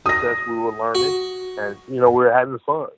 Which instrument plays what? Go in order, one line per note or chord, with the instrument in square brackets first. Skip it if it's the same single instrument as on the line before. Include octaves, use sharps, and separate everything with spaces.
[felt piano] D#6 A#6
[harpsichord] F#4